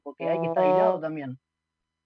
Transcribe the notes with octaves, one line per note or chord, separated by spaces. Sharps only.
E3
F#3